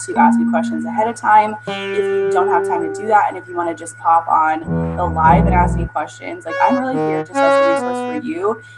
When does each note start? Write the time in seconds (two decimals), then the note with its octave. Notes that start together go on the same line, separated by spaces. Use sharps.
0.16 A#3
1.67 G3
4.65 E2
5.24 B1 E3
6.49 C#5
6.92 D#3
7.34 C#4
7.78 B3